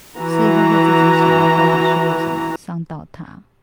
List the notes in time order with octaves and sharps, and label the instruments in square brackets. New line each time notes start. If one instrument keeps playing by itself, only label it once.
[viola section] E3 F#4 A#5